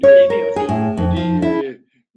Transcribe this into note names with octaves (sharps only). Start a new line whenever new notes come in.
C#5
A#4
G#4
A2
F2
F3
E4